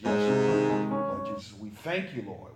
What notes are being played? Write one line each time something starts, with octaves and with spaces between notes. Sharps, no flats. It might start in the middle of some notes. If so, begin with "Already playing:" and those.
G#2 G#3
C3
D#3
G#3
C#4
C#4